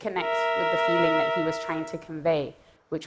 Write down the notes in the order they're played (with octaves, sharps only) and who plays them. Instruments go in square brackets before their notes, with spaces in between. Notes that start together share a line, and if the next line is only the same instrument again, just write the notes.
[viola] A#4 E5